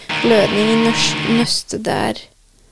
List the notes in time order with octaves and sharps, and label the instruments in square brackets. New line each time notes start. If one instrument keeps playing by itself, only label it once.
[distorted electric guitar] D2 D#3